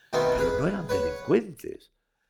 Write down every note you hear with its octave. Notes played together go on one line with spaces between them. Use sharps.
B2 D#3 A3 B3 C4
G#4 B4
B4 C#5 F#5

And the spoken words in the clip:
Pero no eran delincuentes.